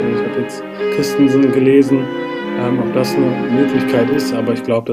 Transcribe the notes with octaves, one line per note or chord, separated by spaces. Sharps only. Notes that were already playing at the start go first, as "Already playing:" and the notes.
Already playing: D3 F3 G#3 B3 G#4
G3 C4 D#4
G#4
D3 F3 C4
B4
F3 G#3 D4
G#4
G3 C4 D#4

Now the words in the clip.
Äh, ich habe jetzt Christensen gelesen, ähm, ob das eine Möglichkeit ist, aber ich glaube,